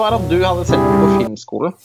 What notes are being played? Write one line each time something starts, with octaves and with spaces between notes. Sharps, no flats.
E2 A#2 F#3
C3 G3 D4 E4 G4 G#4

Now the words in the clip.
var at du hadde sett den på filmskolen.